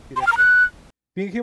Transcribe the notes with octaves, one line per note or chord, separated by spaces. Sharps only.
C6
G5
F6
A#5
F#6